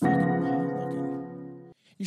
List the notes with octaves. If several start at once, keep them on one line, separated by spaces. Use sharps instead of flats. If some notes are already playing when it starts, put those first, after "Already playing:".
C#3 F3 B3 F#5 A#6